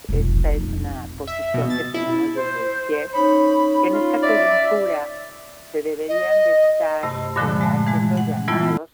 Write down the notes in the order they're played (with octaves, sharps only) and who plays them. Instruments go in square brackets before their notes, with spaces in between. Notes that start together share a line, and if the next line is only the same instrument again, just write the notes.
[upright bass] F1 B1
F2 D#4
[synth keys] E5
B2
A6
E4
[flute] C5
[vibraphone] C#4 D#4 C#5 [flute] B5
[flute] F4
[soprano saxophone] D5 [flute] E5
[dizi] D#5
[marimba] G2 C3 A3
G2 A#2 D3 F3 G#3 A3
G#3 A3
E3 G#3
F#5
E3 G3 A3 B3 E4 F4